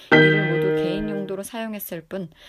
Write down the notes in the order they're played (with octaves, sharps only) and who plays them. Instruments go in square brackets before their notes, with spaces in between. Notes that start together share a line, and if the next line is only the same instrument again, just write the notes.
[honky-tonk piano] D#3 G6 B6